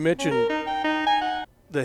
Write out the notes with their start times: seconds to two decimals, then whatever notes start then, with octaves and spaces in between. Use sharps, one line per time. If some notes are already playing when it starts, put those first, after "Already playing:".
0.19 C#4
0.31 A#4
0.49 D#4
0.67 G5
0.84 D#4
1.07 G#5
1.21 F#5